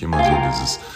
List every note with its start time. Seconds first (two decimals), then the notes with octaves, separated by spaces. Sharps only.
0.13 G#5
0.19 F4
0.25 G4
0.31 A#4